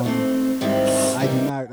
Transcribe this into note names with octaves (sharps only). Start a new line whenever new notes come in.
G#2 E3 A3 C4
G#2 D#3 G3 C4 E4
C3 E3 G3 A#3 D#4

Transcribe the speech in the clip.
on. I do not.